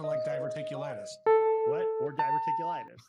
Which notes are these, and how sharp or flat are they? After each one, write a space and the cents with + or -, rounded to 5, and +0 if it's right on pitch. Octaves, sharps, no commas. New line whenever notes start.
D#5 +5
A4 +5
A5 +40